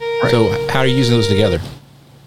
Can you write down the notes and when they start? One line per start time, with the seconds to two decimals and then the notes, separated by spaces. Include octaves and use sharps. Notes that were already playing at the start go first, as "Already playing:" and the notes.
Already playing: A#4
0.71 A#4